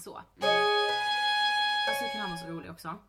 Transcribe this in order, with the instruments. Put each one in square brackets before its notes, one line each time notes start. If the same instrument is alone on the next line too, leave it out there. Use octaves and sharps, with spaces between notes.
[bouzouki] G#4 C#5 D#5 [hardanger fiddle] G#5
[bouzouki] B4
C#5